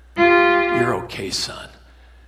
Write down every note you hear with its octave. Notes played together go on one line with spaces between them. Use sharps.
F4 G4